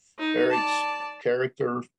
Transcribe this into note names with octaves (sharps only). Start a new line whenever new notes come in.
D#4
D5 A5